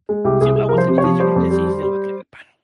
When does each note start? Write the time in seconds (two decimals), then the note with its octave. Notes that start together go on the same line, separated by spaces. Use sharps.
0.09 G#3
0.25 C2 G4
0.41 C2 G#4
0.56 C2 G#4
0.69 A#4
0.72 F3
0.78 C5
0.88 C3
0.98 C#5
1.04 F3
1.20 G3 C5
1.36 F2
1.51 G3
1.67 G3
1.82 G3